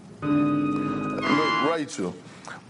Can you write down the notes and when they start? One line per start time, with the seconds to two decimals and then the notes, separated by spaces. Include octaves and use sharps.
0.22 G#1 D3 D#6
1.22 A#2 E3 C6